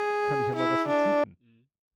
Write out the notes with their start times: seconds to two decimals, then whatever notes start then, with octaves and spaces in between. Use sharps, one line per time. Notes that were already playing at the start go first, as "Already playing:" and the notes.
Already playing: G#4
0.56 E4
0.88 D4